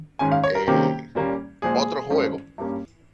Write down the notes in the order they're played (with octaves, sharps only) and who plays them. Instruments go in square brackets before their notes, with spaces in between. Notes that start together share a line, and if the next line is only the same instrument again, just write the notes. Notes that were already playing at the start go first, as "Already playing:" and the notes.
[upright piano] G#2 D#3 G#3 C#4 G#5
F5
C#5
A#4
C3 D#3 G3 A#3 C#4 G4
A#2 G3 A#3 C#4
A#2 F3 G#3 G#4
G2 F3 G#3 C#4
G2 G3 A#3 C#4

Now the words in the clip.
eh, otro juego